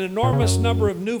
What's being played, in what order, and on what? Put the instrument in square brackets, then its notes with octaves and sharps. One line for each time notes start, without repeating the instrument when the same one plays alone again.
[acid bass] A#2
C#3
F#2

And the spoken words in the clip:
enormous number of new